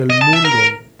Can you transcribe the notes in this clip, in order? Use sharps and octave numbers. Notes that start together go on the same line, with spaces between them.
D#5
A5
E5
A#4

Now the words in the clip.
el mundo